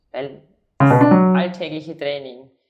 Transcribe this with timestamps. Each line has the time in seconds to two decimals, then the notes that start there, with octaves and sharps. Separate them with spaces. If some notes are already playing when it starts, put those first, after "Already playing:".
0.80 C#3
0.91 B2
1.01 D4
1.11 F#3